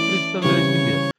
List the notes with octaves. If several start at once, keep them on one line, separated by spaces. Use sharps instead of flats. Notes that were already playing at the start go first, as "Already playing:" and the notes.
Already playing: E3 A3 C#4 E4 D5
C#3 E3 G3 C4 C#5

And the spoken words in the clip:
представляю себе.